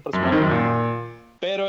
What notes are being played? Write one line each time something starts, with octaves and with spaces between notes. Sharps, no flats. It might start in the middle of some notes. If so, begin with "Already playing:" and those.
F#2
F2
D#3
F#2
A#2